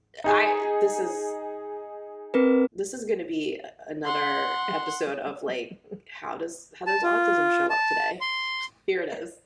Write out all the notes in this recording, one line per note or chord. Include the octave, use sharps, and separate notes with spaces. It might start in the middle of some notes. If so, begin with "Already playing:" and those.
D#4 G#4 G#5
C4 A#4 B4
F#5 C6
A5
F4
A5
C6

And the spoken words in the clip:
I this is this is going to be another episode of like how does how does autism show up today? Here it is.